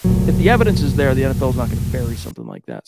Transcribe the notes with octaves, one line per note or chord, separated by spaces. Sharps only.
F1 D2 A#2 F#3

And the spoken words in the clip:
if the evidence is there, the NFL is not going to bury something like that.